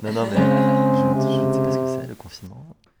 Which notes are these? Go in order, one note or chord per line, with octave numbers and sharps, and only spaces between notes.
C#3 G#3 C4
C3